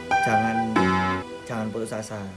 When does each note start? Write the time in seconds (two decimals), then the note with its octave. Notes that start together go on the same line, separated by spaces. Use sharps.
0.11 G5
0.76 F#2